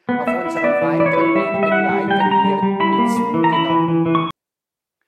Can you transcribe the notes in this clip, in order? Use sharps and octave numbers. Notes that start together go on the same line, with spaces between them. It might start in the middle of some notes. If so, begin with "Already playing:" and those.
B3
B3 E5
E4
E5
B3 D5
E3
E4 D5
C#5
B4
E4 C#5
G3 E5
G3
E5
E4 F#5
G3
G3 G5
A#5
G3
A#5
G3
G3
E4 B5
A#3
A#3
E3
A#5
E4 B5
E3
E3
E3
C#6